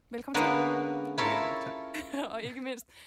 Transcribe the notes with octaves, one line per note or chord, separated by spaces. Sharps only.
D3 G#3 A#3 B3 C#4
E4 F4 A4 A#4 C#5 E5